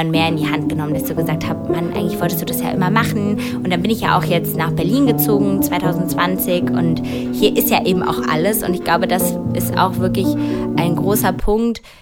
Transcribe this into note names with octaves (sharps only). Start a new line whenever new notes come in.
G2
D3
G2
C4
E3
A2
F4
G#3
E3
B3
D#3
G#2
B3
B2
E2
D#3
G#3
D#3
F#2
D3
F#2
D4
E3
C#3
B3
B2
E2
B4
D4
A#3
F#4
B3
G#3
F4
A#3
F3
A#2
F3
A#2
D4
F#3
D3
B2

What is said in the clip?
und mehr in die Hand genommen, dass du gesagt hast, Mann, eigentlich wolltest du das ja immer machen. Und dann bin ich ja auch jetzt nach Berlin gezogen, 2020. Und hier ist ja eben auch alles. Und ich glaube, das ist auch wirklich ein großer Punkt,